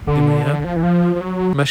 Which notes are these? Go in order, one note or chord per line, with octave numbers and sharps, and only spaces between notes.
D3
D3
F3
E3
F3
F3
F#3